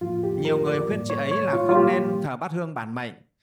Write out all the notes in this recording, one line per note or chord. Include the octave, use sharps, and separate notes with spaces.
A2 F3 A#3 F4
G4
A#4
D5
A2 G3 A#3
C#5
C#5
F4
F4
A#2 G3 A#3 G4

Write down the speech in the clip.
Nhiều người khuyên chị ấy là không nên thờ bát hương bản mệnh.